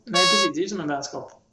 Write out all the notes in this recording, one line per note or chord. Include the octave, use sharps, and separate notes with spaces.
C#5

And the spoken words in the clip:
Nej, precis. Det är ju som en vänskap.